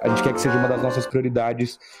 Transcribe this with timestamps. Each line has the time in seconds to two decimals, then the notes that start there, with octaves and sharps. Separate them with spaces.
0.05 F#3 A#3 D#4 G4 A#4 C5
0.33 G2 F4 A4
0.45 F#4 B4 C#5 G#5
0.74 G2 C3 A3 C4 D4 F4
0.86 C5 D5